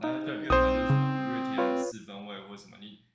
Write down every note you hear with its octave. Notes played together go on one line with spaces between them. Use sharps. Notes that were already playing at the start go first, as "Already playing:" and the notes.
D#4
B1 C4 C5 D#6
C#3
F4 B4 C#5